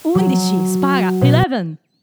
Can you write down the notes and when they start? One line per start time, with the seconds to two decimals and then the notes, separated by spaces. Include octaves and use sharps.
0.15 F#3
1.21 B2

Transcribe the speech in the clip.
11, spara, 11.